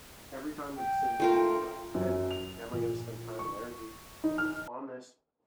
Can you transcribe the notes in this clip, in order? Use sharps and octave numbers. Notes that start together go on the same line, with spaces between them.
G5
A3 F4 A#4
F#2
F7
A#2
C#6
D#4
F6